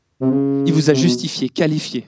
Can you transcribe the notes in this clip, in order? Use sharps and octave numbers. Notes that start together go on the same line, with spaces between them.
C3
C#3
C3
B2